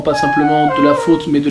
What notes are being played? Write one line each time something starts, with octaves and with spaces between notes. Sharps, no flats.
G#5
F#5
C5
A#4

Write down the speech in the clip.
pas simplement de la faute, mais de